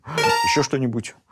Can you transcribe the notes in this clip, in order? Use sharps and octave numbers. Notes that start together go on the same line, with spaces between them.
A#4
A5
A#5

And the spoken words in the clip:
Еще что-нибудь